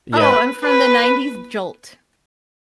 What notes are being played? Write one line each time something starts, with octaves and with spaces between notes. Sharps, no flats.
B4
B4